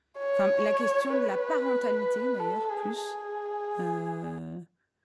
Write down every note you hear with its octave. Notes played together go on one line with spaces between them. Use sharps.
C#5
B4
A4
G#4
G#4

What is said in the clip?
la question de la parentalité d'ailleurs plus. Euh,